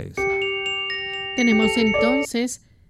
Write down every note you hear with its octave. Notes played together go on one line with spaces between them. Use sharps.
G4 C#7
F7
F7
A#6
F7
C#7
G4
A4 F7
A4
C#7
D5
A4 C#5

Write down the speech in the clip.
eso. Tenemos entonces